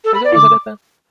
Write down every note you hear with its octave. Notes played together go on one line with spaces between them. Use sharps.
A4
B5
D5
D6